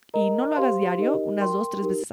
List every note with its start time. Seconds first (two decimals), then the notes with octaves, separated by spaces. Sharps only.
0.14 A#4 D#5 A#5
0.56 G4 C5 F5 C6
0.98 D#4 G4 A#4 D#5
1.41 A#4 G5 C6
1.82 D#4 G4 A#4